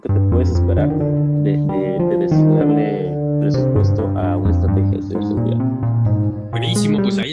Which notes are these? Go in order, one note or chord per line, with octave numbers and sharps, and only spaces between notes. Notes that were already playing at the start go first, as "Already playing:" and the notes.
G2
F2
F2
D3
D#3
D3
G3
F3
D#3
D3
C3
G2
G2
G2
F2
G2
G#2
A#2
C3
A#2
G#2
A#2
G#3
G3